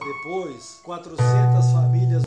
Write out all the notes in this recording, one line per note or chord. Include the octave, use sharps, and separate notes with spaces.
C#6
B2